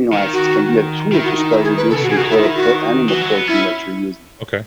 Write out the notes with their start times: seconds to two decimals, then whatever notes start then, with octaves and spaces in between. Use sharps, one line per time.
0.13 D#3
0.33 F#4
1.12 D#3 E4
1.24 F#4
1.37 D#4
1.50 E4
1.63 G#4
1.77 B4
1.90 C#3 A4
2.00 B2 F#4
2.09 C#3 G#4
2.17 F#4
2.19 D#3
2.30 E4
2.42 E4
2.56 F#4
3.08 E3 F#4
3.22 F#3
3.34 B3
3.47 C#4 E4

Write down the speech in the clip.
amino acids can be a tool to start reducing total pro animal protein that you're using. Okay.